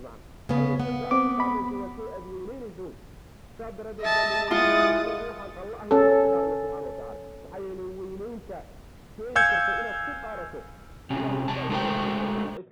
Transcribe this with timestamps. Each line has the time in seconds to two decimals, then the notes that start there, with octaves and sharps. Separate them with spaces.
0.49 C#3 B3
0.80 B3
1.11 C4 D6
1.40 B5
4.01 D#5 E5 A5
4.51 G#3 E4 F4 F#5 D#6 A6
5.91 C#4 A4
9.35 F5 G#5 E6 G6 G#6 C#7
11.10 C3 C#4
11.48 C3 A5
11.69 G#3 A3 D4 A#4 C5 G5